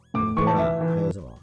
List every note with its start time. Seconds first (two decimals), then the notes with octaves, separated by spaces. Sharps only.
0.14 A2 D6
0.37 E3 C#6
0.47 A5
0.58 E3 E5
0.81 E3